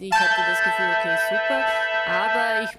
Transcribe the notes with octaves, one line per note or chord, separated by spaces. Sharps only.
A4 B4 E5 A5 G6